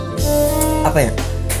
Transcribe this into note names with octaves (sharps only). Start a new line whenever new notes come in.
D4
D#4